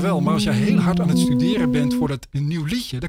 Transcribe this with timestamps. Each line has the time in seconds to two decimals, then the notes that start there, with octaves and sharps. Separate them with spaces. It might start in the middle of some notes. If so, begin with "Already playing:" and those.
Already playing: F3
0.25 G#3
0.69 F3
1.12 B3
1.57 B3